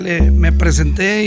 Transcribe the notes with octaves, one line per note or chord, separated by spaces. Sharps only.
C#2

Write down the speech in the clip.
le me presenté